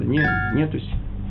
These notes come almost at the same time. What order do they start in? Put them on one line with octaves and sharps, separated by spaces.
G#6 A6 F#5 F6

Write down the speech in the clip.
Не, нету силы.